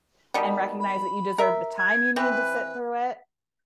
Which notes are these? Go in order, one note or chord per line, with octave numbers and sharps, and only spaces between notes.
B2 D#3 G3
B5
A#4 E5
G#6
E3 C4 B4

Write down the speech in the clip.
and recognize that you deserve the time you need to sit through it.